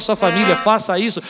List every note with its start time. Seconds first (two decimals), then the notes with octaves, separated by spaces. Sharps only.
0.20 A#3
0.42 C4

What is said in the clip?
sua família, faça isso.